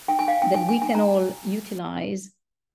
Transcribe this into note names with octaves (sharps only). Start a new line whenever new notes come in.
G5
G#5
F5
G5
G#5
G#5
G#5
A#5